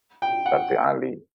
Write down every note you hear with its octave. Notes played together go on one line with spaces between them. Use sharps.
G5
F#5